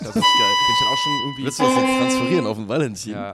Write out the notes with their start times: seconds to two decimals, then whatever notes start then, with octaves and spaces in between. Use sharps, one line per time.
0.22 B5
1.60 C4